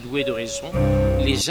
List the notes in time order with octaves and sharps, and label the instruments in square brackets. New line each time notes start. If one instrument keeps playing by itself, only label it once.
[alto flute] C#5
[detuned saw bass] C2 [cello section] G2 [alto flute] C5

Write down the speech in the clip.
doués de raison, les